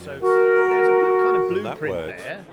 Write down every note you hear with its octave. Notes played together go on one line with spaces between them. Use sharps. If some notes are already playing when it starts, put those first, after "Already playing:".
F#4 A#4